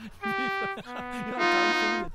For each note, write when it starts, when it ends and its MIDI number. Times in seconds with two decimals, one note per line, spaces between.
0.23 0.73 67
0.87 2.01 59
1.39 1.99 63
1.39 1.70 65
1.74 2.03 65